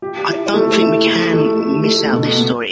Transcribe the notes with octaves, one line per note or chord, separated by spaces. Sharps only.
G4
E4
A3
E4
A3
A3
A3
A3
B2
B2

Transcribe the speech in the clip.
I don't think we can miss out this story.